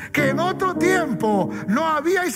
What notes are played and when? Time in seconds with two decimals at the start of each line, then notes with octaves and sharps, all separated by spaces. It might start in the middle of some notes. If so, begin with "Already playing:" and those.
0.17 C#3 G#3 C#4 F4
0.74 D#3 A#3 D#4
1.32 A#2 G#3 D#4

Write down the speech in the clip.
que en otro tiempo no habíais